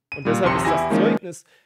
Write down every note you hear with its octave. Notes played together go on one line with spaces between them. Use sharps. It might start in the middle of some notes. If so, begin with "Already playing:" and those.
D#7
A#2 G3
A#1 D#2 C3 C6 C#7
E2 E4 G4 G#5 A#6
D#3 F3 G#3 A#3 C#4 D#4